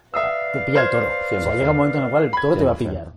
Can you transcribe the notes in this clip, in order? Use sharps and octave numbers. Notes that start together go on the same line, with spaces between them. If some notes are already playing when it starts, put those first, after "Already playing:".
B4 D5 E5 F5 D#6 E6
C5 F6 G#6
B5 G#6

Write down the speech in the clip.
ah, te pilla el toro. O sea, llega un momento en el cual el toro te va a pillar.